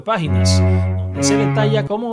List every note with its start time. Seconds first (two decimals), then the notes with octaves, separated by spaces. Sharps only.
0.25 F#2
1.16 C#3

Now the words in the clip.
páginas, donde se detalla cómo